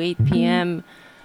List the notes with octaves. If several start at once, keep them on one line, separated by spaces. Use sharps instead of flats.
A2
C#3
G2
A#3